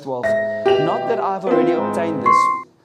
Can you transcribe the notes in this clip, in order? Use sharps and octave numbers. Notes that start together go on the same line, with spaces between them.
G#2 E5 A#6
B2 G4 F7
B3 C4 F4
G#2
C6 C#6 C7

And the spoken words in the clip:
12, not that I've already obtained this